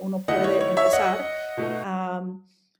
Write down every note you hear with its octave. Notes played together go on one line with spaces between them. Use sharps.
D#3 A3 E4 D#5 F#5
C#5
C#5
C#5 E5
D#5 F#5
B2 A3 D#4